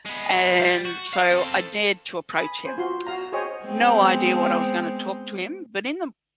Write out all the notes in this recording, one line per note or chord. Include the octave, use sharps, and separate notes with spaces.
G#3 B3
G3
F#4
F5
C4 A4
G#5 B5 D#6
C5 G#5
F4 F#4 C6
F#4 F5 A#5
G#4 C5 C#5 D#5 G5 G#5
G#3 B3 C4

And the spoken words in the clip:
and so I dared to approach him. No idea what I was going to talk to him, but in the